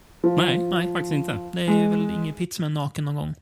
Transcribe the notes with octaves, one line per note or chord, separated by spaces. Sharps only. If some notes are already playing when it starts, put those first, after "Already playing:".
F3
G#3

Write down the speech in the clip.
Nej, Nej, faktiskt inte. Det är ju väl som är naken någon gång.